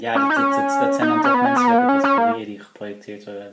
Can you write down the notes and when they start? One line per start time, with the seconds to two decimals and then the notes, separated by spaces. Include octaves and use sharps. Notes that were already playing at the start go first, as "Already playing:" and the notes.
0.15 C#4
0.30 D#4
0.37 C#4
1.02 D#4
1.24 C#4
1.34 B3
1.46 C#4
1.56 B3
1.68 A#3
1.78 B3
1.89 C#4
2.04 C#4
2.18 A#3